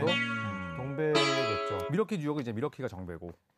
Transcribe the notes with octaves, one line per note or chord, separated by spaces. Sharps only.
C#4
C#4 E4 G#4